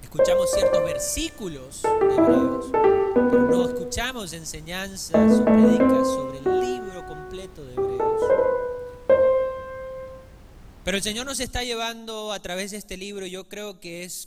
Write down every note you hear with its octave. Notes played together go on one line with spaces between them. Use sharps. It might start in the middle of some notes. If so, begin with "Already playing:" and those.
C5
D5
C5
D5
A4
G4
E4
B3
C4
A4
G4
B3
B3
B3
A3
B3
A3
B3
C4
F#4
G4
A4
B4
C5
B4
C5